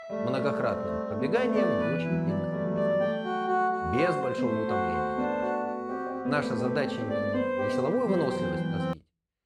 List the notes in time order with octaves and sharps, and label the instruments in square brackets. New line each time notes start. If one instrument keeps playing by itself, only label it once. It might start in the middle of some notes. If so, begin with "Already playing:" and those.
Already playing: [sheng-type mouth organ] E5
[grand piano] G3 [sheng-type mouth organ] A3
[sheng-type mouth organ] A3
C4
A3
A3
[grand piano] B3
[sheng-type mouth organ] A3
[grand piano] C4
[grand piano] B3 [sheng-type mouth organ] D5
[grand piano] E3
[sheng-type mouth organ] B4
[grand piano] E3
[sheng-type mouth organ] E4
[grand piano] F#3
[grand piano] F#3 [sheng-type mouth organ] D5
[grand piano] G3 [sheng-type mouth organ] A3
[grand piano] F#3
[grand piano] G3 [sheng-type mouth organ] D5
[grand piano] A3 [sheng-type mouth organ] G5
[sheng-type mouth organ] F#4
F#4
F#4
C5
C5
[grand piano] B3
[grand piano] A3 [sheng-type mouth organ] C5
[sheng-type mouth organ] F#4
C5
[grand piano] B3 [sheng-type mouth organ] D4
[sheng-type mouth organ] F#4
F#4
[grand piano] C4 [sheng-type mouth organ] G4
[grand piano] C4
[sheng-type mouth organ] G4
[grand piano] B3
[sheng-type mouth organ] G4
[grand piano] A3
[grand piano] C4 [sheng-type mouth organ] G4
[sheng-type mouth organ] G4
[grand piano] C4
[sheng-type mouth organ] D5
[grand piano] B3 [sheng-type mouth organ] C5
[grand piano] C4 [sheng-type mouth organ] G4
[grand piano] B3
[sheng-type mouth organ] G4
[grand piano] F#3 [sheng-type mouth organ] C5
[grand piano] E3
[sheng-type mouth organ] G5
[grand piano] F#3
E3
[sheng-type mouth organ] G5
[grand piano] F#3
[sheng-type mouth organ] C4